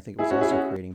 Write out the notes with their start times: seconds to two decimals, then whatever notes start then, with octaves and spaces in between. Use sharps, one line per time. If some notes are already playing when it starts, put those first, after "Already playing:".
0.19 E4 G#4
0.30 C#4 F#4
0.41 E4 G#4
0.51 C#4 F#4